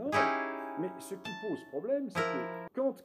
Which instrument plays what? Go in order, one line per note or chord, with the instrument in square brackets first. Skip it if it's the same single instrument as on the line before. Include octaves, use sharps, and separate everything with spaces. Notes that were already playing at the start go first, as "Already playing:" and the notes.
[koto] C#4 D#4 E4 G4 G#4
A5
F3 E4 A#4